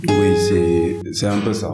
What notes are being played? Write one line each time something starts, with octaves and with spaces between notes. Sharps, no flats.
G#4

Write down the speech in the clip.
Oui, c'est c'est un peu ça.